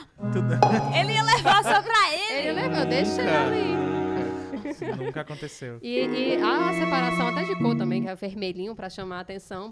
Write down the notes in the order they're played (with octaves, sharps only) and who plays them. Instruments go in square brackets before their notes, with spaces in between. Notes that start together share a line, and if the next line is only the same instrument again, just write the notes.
[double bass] B2 G#3
[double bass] C#3 [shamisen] G#5
[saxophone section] F#2 D#4
[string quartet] D#3 B3 [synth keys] F#4 G#4 C7
[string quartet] C#4 D#4 A#4 [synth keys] F4 D#5
[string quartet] F3 E5 C#6 [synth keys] E4
[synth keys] D3 A#3 E4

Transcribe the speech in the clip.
Ele ia levar só pra ele. Ele levou, deixa ele nunca, ali. nunca. Nunca aconteceu. E, e a separação até de cor também, que é vermelhinho pra chamar a atenção,